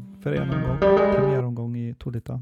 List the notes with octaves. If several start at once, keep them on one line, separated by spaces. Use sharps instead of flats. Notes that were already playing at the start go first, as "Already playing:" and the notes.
Already playing: G3
F3
D#3
F3
G3
G#3
G3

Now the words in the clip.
för en omgång, premiäromgång i Tolita.